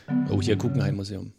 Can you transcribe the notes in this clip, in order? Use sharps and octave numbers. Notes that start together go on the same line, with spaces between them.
D3 F#3 B3
G2
F#3 C#4
C#3